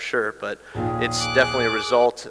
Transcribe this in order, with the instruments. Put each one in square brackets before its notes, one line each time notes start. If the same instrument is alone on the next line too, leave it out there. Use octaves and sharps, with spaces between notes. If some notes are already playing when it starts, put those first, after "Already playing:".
[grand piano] A#1 D#2 F4 [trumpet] G#4
[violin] D6 F#6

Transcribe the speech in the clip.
sure, but it's definitely a result